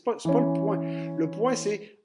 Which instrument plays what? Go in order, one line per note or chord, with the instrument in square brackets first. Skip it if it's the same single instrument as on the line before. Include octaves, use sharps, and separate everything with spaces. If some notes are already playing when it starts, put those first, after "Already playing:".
[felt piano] E3 C#4